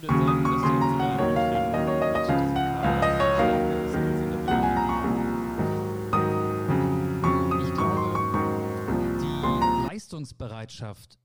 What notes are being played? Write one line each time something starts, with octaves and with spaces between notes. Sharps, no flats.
D#2 C#3 F#3 C#6
D#6
C#6
D#2 C#3 F#3 C6
A#5
F#5
D#2 D#3 F#3 C#5
F5
F5
D#2 D#3 F#3 D#5
C#5
D#5
D#5
C#2 C#3 F3 F5
F#5
C#2 C#3 F3 F5
D#5
C#5
D#2 D#3 F#3 F5
D#2 D#3 F#3
C2 A#2 F3 F#5
G#5
A#5
C#6
C2 A#2 F3
G#2 D#3 F#3
G#2 D#3 F#3 D#6
F2 C#3 F#3
F2 C#3 F#3 C#6
D#6
G#2 D#3 F#3 C#6
C6
C#6
G#2 D#3 F#3 C#6
C2 A#2 F3
C2 A#2 F3 C6
A#5